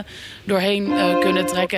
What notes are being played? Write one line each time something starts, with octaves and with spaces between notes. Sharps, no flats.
D4 F4 C5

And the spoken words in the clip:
doorheen kunnen trekken.